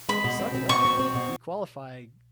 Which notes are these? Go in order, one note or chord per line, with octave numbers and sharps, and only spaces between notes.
G#3 B5
B2
C4
C4
B2 C#6
C4
C4
B2